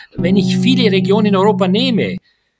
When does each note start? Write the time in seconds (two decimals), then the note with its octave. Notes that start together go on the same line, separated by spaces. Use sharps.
0.18 C3 F#3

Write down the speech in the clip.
wenn ich viele Regionen in Europa nehme,